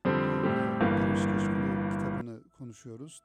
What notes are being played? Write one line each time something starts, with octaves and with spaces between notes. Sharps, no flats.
F2 D3 G3 C4
A2 G3 C4 G4
G1 G2 E3 A#3